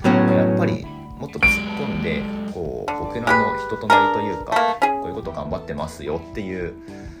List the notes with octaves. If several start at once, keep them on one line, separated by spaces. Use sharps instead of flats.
A2 F#3 B3 C#4
F#3 G#3 D7
D3
G#3 G4 B4
D4 G#4 A#4
A3 A#3
C#4 G#4